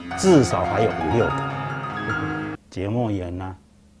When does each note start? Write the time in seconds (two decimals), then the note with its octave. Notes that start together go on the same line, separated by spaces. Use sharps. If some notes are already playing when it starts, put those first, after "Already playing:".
Already playing: F2
0.11 G#1 F#5
0.32 F3
0.51 F3 D#5
0.64 F5
0.71 G#1
0.78 F5
0.90 G#1 F#5
1.01 G#5
1.10 C#3 A#5
1.20 F6
1.30 C#3 D#6
1.50 G#1
1.70 G#1 F6
1.83 D#6
1.90 G#2
1.97 G#6
2.10 D#3 F6
2.30 G#2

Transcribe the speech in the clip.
至少还有五六个，结膜炎呐，